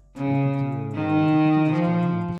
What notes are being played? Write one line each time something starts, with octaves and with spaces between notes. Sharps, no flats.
C#3
D#3
F3